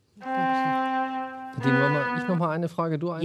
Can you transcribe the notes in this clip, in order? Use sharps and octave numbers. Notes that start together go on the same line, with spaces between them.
C4
B3